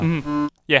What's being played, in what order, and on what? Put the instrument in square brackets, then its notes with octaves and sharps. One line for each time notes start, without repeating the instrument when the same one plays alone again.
[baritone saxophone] D3